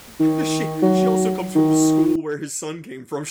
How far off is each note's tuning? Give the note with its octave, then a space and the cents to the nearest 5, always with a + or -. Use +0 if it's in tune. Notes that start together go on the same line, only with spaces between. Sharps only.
D#3 +20
F#3 +20
D#3 +15